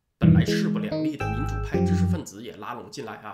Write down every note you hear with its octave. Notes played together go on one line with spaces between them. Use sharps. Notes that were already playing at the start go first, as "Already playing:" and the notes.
E2 G2 B2 D#3 E3
E3 G#3
D#3 D#4
G#1 G#4 G5 E6
F#2 F3 G4